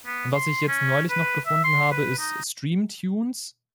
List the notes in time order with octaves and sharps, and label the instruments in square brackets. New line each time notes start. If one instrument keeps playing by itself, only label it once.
[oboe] B3
C6
C#4
B4
E5
C6
B4
D#4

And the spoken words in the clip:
Und was ich jetzt neulich noch gefunden habe, ist Stream Tunes.